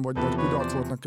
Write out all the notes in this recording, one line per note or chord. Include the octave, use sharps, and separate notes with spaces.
E2 C3 F3 A4 B4
B4 C#5
C5 D5